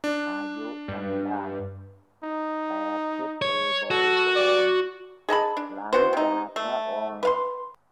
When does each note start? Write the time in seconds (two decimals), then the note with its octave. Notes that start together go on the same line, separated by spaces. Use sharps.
0.04 D4
0.88 G2
2.24 D#4
3.42 C#5
3.91 F#4 A4
4.36 D5
5.29 G#4 D#5 A5 B5
5.57 D4
5.93 E3 B3 F#4 C5
6.13 C3 D#4
6.56 A3
7.23 B4 F5 C6